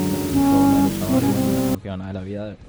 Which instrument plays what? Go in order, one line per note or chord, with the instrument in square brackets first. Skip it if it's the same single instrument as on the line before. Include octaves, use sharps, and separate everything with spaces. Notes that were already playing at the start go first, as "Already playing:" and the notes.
Already playing: [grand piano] F#2 D3 F#3 G#3
F#2
[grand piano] G1 [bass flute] C#4
[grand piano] E3
G2
E3
[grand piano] B2 [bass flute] C4
[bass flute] C#4
[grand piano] G3
[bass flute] C4
[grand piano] G3